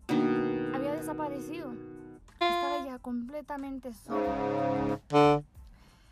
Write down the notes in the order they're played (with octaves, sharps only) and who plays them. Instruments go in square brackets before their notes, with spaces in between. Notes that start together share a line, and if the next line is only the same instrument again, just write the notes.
[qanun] B2 D#3 [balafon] A#3 D4 F#4
[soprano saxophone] F4
[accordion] G#2 C#3
[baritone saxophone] D3